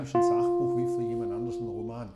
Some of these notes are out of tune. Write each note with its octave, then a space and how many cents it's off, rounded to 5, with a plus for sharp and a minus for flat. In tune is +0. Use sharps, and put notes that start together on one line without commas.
F4 +5